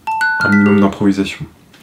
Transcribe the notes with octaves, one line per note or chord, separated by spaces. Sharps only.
A5
F#6
F6
B6
G4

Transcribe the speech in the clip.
un minimum d'improvisation.